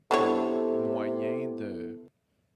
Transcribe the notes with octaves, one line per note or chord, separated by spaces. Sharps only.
C3 F#3 B3 D4 E4 A4 C#5